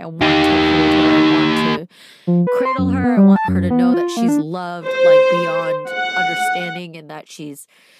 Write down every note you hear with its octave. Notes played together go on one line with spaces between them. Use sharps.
D#4 G4
F3
B4
C6
F#2
B3
G3
A5
F#2
B3
F4
A#3
D4
C5
F#5